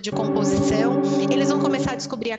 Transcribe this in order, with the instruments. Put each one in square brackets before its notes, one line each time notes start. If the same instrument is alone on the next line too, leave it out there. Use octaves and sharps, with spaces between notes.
[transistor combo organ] D3 G3 C#4